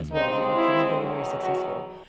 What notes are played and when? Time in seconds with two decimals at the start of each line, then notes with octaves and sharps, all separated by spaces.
0.12 D#2 D#3 G#3 C4 D#4
0.55 E4
0.99 E2 D#3 F#3
1.42 F#4